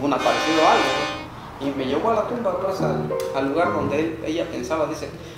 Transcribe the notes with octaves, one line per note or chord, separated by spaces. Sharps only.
C4 D4 D#4
D#2 F#4
A#4 C5 C6
G#2 C6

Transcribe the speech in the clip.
un aparecido o algo, pues. Y me llevó a la tumba, pues, al, lugar donde ella pensaba, dice,